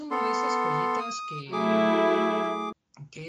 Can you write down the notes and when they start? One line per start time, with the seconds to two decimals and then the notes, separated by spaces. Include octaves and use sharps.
0.11 B3 A4 C6
1.00 D#6
1.53 F#3 A3 E4 G#4 D6